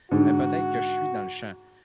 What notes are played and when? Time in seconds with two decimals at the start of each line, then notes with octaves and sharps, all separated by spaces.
0.11 G#2 D3 F#4